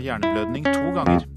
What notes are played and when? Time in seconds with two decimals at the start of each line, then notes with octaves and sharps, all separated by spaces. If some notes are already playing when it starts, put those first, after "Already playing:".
0.23 E4
0.65 C#4
1.06 F2